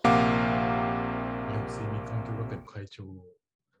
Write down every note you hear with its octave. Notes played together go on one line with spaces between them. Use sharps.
A#1 C3 A#3 F5 F#5 D6